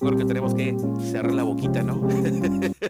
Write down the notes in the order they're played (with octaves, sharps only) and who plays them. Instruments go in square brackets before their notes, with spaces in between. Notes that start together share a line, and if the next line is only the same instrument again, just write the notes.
[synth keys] A#2 G3 C4 G4
A#2 G3 C4 G4
A#2 G#3 C#4 F4
A#2 G#3 C#4 F4
C3 F3 G#3 C#4 G4
C3 F3 G#3 C#4 G4
G2 G3 C#4 F4